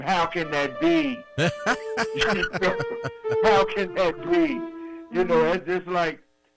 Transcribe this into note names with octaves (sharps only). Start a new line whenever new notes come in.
E5
D5
D5
D5
A4
A4
A#4
A4
F4
E4
E4
A#3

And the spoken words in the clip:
How can that be? How can that be? You know, it's just like